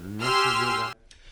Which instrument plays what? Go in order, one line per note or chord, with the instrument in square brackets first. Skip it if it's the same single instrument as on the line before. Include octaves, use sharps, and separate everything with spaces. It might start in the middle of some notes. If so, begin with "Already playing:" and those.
[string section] G4 G#5 C6 E6 F6